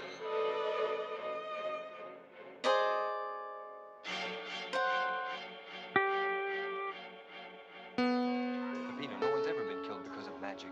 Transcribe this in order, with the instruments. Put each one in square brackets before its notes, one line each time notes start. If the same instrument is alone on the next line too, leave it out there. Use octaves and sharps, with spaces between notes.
[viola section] A4 B4 D5 D#5
D#5
[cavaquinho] G#4 C5 D5 D#5
C5 F#5
[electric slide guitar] G4
[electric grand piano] B3
A4